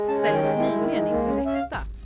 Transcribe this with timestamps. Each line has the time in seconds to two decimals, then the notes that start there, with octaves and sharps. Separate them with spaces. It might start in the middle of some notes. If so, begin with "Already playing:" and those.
Already playing: G#3
0.08 C#4 A5
0.23 D#3 G#5
0.34 G5
0.42 G#3
0.59 E4
0.77 D#3
0.94 G#3
1.11 A#3
1.28 C#4
1.45 C#4 E5
1.54 F5